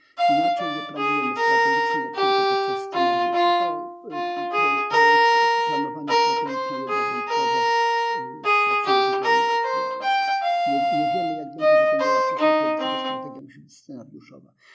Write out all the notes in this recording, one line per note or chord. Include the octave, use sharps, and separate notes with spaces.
F5
D5
G#4
A#4
G4
F4
F4
F4
G#4
A#4
A#4
C5
G#4
A#4
G#4
G4
A#4
C5
G5
F5
D#5
C5
D#4
C4